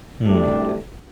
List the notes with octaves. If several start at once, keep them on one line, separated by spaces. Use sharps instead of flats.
F#2 A2 C3 G3 A3 D4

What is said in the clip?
嗯。对。